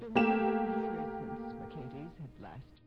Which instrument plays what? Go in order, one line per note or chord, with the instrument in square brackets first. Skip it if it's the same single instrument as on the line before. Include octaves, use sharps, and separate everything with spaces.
[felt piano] A3 [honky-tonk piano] A#3 G4 E7